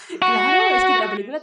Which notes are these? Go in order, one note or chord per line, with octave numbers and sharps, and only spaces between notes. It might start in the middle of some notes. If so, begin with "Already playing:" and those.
F#4